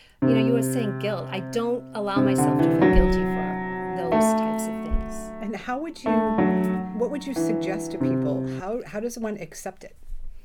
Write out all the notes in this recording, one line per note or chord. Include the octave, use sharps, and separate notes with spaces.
C3
C3
D3
E3
F#3
A3
A3
F#3
E3
C3